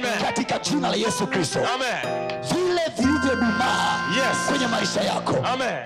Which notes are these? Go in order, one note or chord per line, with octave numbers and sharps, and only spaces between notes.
G#3
A#4
A4
F3
B4
C4
G4
B2 F3 G4 D#5
F2 B3 C6 F6 G6
A#2 F3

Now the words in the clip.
Katika jina la yesu kristo. Amen. Vile vilivyodumaa Yes. kwenye maisha yako Amen.